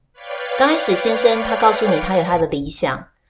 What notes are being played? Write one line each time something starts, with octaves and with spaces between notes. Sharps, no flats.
B4 C#5 D5 F5 G5